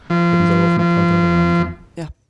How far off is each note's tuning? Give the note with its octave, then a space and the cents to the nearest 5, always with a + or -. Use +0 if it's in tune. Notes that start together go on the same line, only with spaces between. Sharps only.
F3 -30
F3 -30